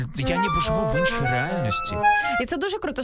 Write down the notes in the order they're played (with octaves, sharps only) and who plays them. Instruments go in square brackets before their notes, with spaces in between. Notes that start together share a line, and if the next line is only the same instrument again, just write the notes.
[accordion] C4
A#4
D6
A3
C5
A#3
F#5
F3
E6
G#3
G#5
F5